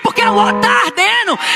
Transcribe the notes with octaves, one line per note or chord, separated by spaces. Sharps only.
G#3 B4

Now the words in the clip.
porque o outro está ardendo.